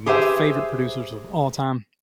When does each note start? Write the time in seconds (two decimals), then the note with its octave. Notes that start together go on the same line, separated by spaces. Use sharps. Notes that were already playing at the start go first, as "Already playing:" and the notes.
0.06 G4 G#4 B4 C5 E5